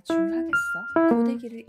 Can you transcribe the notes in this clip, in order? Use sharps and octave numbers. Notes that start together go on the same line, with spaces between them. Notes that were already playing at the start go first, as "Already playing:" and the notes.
E4
F6
E4
A#3